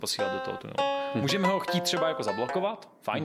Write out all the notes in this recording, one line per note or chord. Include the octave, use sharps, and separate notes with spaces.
C4
C#4
C#5
B5
F3
C4
A4
C#3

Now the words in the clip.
posílat do toho tunelu. Mm-hmm. Můžeme ho chtít třeba jako zablokovat, fajn, mm-hmm.